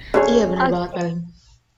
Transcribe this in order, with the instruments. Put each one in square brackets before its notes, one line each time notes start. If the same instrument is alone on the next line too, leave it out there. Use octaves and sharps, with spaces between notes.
[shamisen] D3 G3 A3 [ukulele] C#4 G#4 C#5